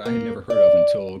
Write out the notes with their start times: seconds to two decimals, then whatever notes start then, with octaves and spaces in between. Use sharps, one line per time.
0.05 A#3
0.50 D5